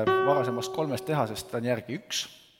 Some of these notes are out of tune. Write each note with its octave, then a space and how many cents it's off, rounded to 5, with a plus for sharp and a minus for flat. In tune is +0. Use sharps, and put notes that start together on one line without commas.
F#4 +40